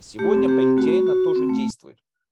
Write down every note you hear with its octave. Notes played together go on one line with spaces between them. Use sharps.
A3 G4
C4
C4 G4
C4
A3 F#4
F#4
F#4
F#4
C4
A3